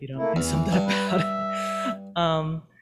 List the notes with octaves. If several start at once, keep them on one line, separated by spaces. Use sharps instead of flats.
A3 A#3 E4
E2 E3
G2
B4
E5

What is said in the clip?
you don't do something about it. Um,